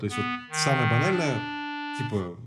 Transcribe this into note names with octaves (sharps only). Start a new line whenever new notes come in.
B3
D#3
D4